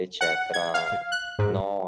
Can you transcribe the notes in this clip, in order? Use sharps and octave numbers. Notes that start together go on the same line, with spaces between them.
F#5
G#6
F5
F#6
G#2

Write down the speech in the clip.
eccetera. Sì. No,